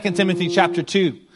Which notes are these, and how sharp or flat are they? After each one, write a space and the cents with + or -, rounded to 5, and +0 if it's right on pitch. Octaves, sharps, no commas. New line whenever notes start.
F3 -10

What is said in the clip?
2 Timothy chapter 2